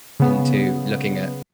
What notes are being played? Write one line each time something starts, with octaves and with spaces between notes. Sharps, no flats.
C#3 B3